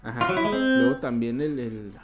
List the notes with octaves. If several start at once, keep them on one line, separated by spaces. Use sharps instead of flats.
F4
F#3
E4
G#3
C4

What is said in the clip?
Ajá. Luego también el, el...